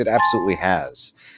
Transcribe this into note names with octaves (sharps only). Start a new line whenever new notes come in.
G#5 A5 C6 A6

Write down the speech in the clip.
It absolutely has.